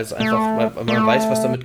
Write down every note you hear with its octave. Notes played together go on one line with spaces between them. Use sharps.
A3
A3